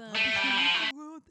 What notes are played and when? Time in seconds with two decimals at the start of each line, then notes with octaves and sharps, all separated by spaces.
0.15 A3
0.36 G3
0.51 G3
0.57 F3
0.75 A3